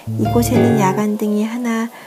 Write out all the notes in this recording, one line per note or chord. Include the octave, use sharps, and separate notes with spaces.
A2
C#2 F5
F#3 C#4 G4 G#4 D#5
C#3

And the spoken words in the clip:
이곳에는 야간등이 하나